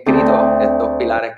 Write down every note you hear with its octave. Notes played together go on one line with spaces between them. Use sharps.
D2 C4